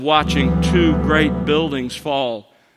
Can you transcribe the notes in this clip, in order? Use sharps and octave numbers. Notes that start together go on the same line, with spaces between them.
D2 C3 E3 F#3 G3 B3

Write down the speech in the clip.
watching two great buildings fall,